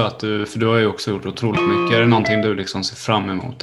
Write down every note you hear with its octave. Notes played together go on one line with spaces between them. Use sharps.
F3 F4 D#5 C#6
E5